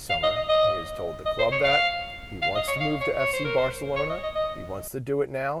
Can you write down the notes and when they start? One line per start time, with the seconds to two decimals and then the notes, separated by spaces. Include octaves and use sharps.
0.10 F5
0.23 D#5
0.36 D#5
0.49 D#5
1.25 D#5
1.39 C5
1.52 C#5
1.64 F5
2.42 F5
2.55 D#5
2.68 C#5
2.80 F5
3.01 C#5
3.19 C#5
3.33 C5
3.45 A#4
3.58 C5
3.96 C#5
4.09 D#5
4.23 D#5
4.35 D#5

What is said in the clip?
summer. He has told the club that. He wants to move to FC Barcelona. He wants to do it now.